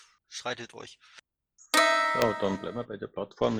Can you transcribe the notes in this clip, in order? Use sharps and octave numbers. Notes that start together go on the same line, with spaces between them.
D#4 E5